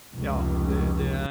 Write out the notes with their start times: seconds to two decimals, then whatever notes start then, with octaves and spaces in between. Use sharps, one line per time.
0.14 F1 C#2